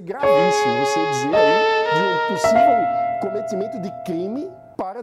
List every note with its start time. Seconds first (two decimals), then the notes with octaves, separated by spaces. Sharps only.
0.23 G#4 C#5
1.33 A4 D#5
1.89 A#4
2.44 E5
2.55 F5